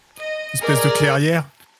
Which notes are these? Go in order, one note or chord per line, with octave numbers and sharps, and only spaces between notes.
D#5
G#4 A#4 D5